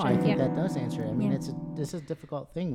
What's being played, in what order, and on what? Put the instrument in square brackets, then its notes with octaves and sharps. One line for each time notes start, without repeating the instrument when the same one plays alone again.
[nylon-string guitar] D3 E3 F#3 B3 C4 D#4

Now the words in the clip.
No, I think Yeah. that does answer. it. I mean, Yeah. it's a this is a difficult thing.